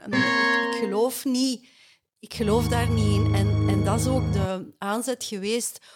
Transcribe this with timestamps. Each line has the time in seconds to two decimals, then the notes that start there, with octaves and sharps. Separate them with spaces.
0.13 A#3 C4 C#5 A#5 C6
2.31 D#2 G#2 C#6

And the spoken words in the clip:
een ik, ik geloof niet ik geloof daar niet in. En, en dat is ook de aanzet geweest